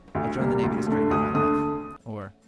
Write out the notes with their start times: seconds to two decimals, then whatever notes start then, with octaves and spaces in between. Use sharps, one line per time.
0.15 D2
0.39 C3 G3 A#3
0.63 D2
0.87 D3 A3
1.10 D2 D#6
1.34 D3 A3 D#6